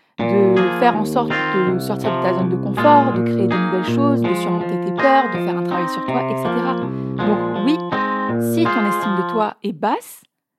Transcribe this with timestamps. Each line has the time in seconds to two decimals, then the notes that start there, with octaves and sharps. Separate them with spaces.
0.20 A#2
0.57 F3 A#3 G#4
0.93 D#2
1.30 D#3 C4 F4
1.67 C2
2.04 C3 F3
2.41 C2
2.77 A#2 G#3 F4 G#4
3.14 A#2
3.51 A#3 D#4 G#4
3.88 A#2
4.24 F3 G#3
4.61 F3
4.98 A#3 G#4 C5 D#5
5.35 F3
5.71 C4 D#4
6.08 C3
6.45 F3 A#3
6.82 C2
7.19 A#2 F3 G#3
7.56 F3
7.92 G#3 C4 D#4
8.29 A#2
8.65 G#3 F4 G#4 C5
9.03 F3